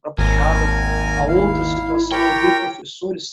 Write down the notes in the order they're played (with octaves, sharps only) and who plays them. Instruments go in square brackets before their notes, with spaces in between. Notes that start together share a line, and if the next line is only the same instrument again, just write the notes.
[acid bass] G#1 [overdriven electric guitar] D#2 [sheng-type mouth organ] A#4 G#5
[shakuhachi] E4 [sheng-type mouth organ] F5
[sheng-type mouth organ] G4 A#4 C#5 [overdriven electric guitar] G5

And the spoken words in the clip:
para porrada. A outra situação é ver professores